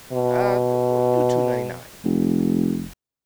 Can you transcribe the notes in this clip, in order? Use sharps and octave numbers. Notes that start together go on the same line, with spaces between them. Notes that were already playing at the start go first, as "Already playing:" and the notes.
B2
F1